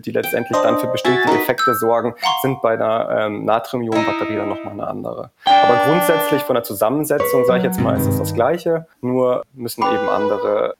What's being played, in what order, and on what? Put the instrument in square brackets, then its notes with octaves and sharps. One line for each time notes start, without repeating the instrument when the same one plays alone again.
[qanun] G5
[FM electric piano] D4 C5 D#5
[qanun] F#4 E5 [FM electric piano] G#5 A6
[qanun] D#4 B4 [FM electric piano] A#4
[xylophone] E6 G6
F5 F#5 A#5 C6 C#6
[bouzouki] D#4 E4
[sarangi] D4 [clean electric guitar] G5
[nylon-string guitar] B4 [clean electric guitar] C#5
[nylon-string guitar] F#3
[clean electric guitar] G#2 C3
[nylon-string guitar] G2 D#3
[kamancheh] B4 [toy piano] G5 B5 D6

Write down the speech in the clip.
die letztendlich dann für bestimmte Effekte sorgen, sind bei einer ähm, Natrium-Ionen-Batterie dann nochmal eine andere. Aber grundsätzlich von der Zusammensetzung, sage ich jetzt mal, ist das das Gleiche, nur müssen eben andere